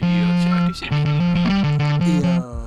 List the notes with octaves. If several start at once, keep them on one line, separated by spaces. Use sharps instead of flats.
F3
D3
D3
F3
F3
A#3
G3
D3
D3
F3
F3